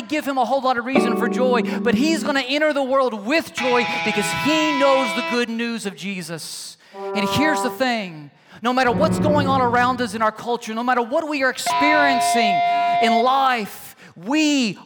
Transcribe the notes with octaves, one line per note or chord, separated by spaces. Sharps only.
G3 A3 D#4 F#4 G4 D5
E4 G#5
G3
A1 F2 A#2 F#3
F5 B5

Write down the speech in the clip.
to give him a whole lot of reason for joy, but he's going to enter the world with joy because he knows the good news of Jesus. And here's the thing no matter what's going on around us in our culture, no matter what we are experiencing in life, we